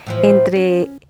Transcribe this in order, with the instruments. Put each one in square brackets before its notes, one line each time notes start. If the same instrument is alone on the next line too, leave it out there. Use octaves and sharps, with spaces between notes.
[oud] A2 E3 F3
C#4